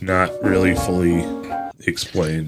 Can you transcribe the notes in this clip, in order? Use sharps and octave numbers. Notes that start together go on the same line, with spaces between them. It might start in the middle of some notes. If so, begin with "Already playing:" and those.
F#4
D5
A#3 B3 C#4 G#4 A4 D5
F5 G#5 C#6
A#3 C#4
F5 G5